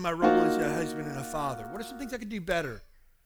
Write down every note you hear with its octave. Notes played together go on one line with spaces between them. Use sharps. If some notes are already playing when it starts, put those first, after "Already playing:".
A#3 D#4 F4 F#4